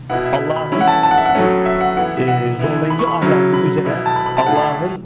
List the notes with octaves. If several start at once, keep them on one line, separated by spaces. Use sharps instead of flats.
B2 B3 E4 F#5
E5
B5
E3 C#4 E4 B5
F#5
A5
A5
F#5
E5
F#5
A2 F#3 A3 C#4
E5
F#5
E3 B3 E4 F#5
E5
F#5
E3 B3 E4
B5
C#6
B5
C#3 F#3 C#4 E4
B5
B2 B3 E4
A5
B5
B5
A5
A2 A3 E4 F#5
A5
B5